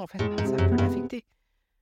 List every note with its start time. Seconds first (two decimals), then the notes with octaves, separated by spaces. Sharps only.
0.19 A2 G#3
0.38 G#2
0.45 C3
0.58 F#2
0.71 B3
0.78 G2